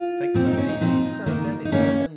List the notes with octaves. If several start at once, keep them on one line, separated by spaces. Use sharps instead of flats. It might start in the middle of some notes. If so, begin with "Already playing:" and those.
Already playing: F4
A#2 F3 C4
D#4
C4
C#4
D#4
A#2 F3 C4
D#3 A#3
D#4
D#3 A#3 C#4